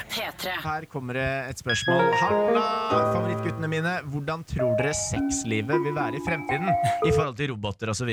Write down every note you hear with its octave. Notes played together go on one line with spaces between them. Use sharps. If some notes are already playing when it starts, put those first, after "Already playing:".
G#6
F3
A#4
A#5
G#3
A#3
A2 G4 B4 D#5 D#6
D#5
G#5
C#4
F4
D4
G#5
G5
F5
A4